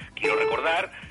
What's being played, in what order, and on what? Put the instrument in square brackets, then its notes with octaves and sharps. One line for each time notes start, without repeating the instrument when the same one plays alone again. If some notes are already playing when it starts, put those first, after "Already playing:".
[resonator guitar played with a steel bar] A4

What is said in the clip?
Quiero recordar